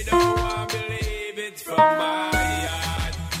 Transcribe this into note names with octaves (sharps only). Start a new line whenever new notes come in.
F4
D#4
F#5